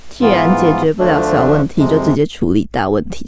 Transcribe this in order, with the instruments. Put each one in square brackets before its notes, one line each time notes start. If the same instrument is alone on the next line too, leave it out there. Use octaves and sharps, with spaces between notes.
[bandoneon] G#2 E3 B3 F4
D2 D3 F3 A3 D4
F2 C3 G#3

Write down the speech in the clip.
既然解决不了小问题，就直接处理大问题。